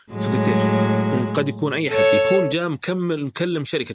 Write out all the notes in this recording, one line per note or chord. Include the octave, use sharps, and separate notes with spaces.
A2 F#3 G#3
A4 C#5